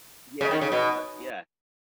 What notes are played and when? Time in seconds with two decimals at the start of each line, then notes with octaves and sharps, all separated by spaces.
0.41 C#3
0.51 D#3
0.61 C#3
0.72 B2